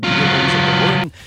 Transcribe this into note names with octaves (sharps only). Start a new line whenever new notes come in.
F#3 F4